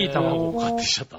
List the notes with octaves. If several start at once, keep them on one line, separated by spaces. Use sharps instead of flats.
E3
A#3